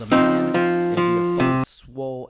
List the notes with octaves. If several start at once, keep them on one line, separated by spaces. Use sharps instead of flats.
F3 C4 D#4
F3
F3
C3